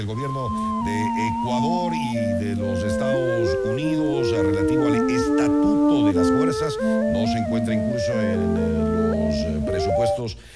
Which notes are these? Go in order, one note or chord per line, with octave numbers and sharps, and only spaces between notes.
C6
A3
A#3 A#5
A#3 A5
A#3
D5
C5
A3
F4
F4
G4
D#4
F4 A#4
D#4
D#4
D4 A4
A#3
C4
D4
C4 A4
A3 C5
D5
A#3
F5
A#3 D#5
A3 D#5
D5
A3 C5
G4
A#4
A4
D#5
A3
D#5
G4
F5
D5
G5